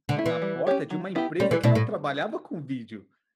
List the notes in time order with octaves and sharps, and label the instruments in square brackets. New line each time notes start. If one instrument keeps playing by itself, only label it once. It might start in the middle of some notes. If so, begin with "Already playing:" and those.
[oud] D3
[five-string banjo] A3 E4
[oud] E3
[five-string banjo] G3
C#4 G4 C#5
F#3
B3 E4 G4
[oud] G3 [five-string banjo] C#4
[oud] E3
[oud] B2 [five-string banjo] E4 A4 D5
[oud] A2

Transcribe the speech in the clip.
na porta de uma empresa que não trabalhava com vídeo,